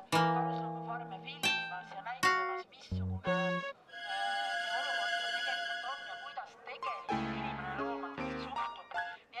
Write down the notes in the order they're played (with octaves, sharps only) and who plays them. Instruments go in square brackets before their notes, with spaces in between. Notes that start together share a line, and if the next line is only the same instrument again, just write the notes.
[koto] E3 A#3
G5 A5
F#4 F5
[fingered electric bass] F#2
[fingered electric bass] F3 [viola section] C#5
[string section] F5 F#6 G#6
[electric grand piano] C6 D6
C#2 A3 E4 A4 G5 G#5
C#4 G#4
D#2 A#3 C4 D7
A#5 D6
F5 A5 F#6 G#6